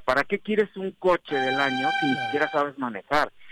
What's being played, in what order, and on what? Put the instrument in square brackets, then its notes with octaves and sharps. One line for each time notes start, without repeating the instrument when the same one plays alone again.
[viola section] G5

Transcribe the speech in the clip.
¿Para qué quieres un coche del año si ni siquiera sabes manejar?